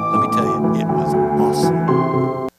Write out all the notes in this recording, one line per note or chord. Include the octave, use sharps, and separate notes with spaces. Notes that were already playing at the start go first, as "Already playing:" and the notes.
Already playing: A1 D6
A2
D2
E3
D2
D2
D2
E3
C3 C6
C3